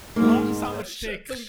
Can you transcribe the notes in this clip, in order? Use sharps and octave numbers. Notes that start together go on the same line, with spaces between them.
G#2 A#3